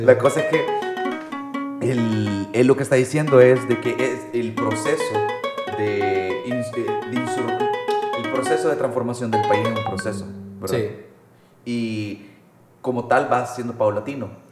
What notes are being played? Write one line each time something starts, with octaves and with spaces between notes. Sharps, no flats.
C#5
D#5
B4
G#4
F#4
F#4
C#4
D#4
C#4
C#4
D#4
F#4
D#4
C#4
D#4
C#4
D#4
D#4
D#4
C#4
D#4
C#5
B4
G#4
B4
C#5
C#5
F#4
G#4
F#4
F#4
F#4
B4
D#5
C#5
G#4
F#4
D#4
F#4
D#4
F#4
G#4
B4
G#4
G#4
C#5
D#4
C#4
F#4
G#4
G#4
B4
C#5
C#5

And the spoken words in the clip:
La cosa es que él, él lo que está diciendo es de que es el proceso de, eh, de insur- el proceso de transformación del país es un proceso, ¿verdad? Sí. Y como tal va siendo paulatino.